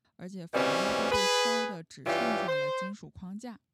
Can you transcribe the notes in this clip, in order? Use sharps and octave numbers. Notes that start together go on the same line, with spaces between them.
B2 E3 G3 C4 C#4
G#4 B4
G2 E3 C#4 F4 G4
C5